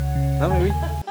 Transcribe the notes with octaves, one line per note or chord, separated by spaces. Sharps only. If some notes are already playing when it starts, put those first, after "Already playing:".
Already playing: C#2 C#3 C#5 F#5
C#3
D#2 G#5
G#5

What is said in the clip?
Non, mais oui.